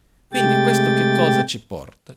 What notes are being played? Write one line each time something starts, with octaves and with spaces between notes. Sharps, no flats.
C3 G#3 A3 G4 G5 A6